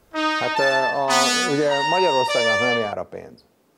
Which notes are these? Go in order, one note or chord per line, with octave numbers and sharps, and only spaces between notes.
D#4
A5
B3
A#5
D5